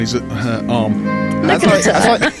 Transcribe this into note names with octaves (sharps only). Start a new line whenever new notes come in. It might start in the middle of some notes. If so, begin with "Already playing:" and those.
Already playing: D2 C3 F3 C4
G2 D#3 G#3 C4
C5
D#2 D3 F3 G#3 D5